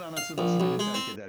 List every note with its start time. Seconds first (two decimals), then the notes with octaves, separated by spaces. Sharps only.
0.17 F5
0.38 A#1
0.60 B1
0.79 G#3
0.94 C4